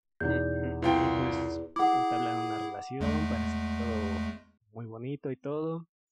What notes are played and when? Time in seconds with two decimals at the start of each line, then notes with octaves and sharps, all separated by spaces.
0.20 E2 B2 D#4 G6
0.82 C2 E4 F4 B4 G5
1.76 E4 G#4 F#5 D6
3.00 E2 G#3 A3